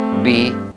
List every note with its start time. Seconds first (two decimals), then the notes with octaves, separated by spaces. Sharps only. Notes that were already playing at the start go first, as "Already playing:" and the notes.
Already playing: A3 C4
0.12 G2
0.38 G2